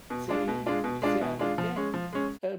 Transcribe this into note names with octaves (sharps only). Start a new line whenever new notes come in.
B2
G#3 D4 F4
B2
G#3 D4 F4
B2
G#3 D4 F4
B2
G#3 D4 F4
F3
G#3 C#4
F3
G#3 C#4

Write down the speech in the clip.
zehn Särge. Äh,